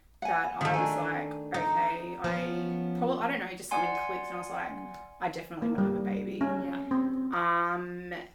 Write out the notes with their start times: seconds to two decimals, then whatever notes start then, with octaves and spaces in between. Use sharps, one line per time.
0.22 F#5 G#5
0.61 D#3 A3 E5
0.74 D4 G#5
1.54 D#4
2.24 F3 B3 C#4
3.71 D5 F#5 G#5 C6
5.62 A#3
5.78 G3
6.41 C#4
6.91 C4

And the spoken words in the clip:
That I was like, okay, I probably, I don't know, just something clicked and I was like, I definitely want to have a baby. Yeah. Um,